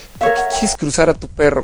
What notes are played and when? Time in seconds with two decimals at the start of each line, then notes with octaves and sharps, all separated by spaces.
0.21 A#4 C#5 E5 F5
0.37 F#5
0.53 G5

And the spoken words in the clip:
¿por qué quieres cruzar a tu perro?